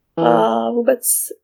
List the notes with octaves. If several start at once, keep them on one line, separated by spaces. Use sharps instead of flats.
E3